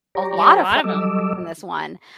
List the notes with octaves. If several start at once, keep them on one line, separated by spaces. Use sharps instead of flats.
G4 C#5 D5 A#5
F#3 G3 A4 D#5 D6 E6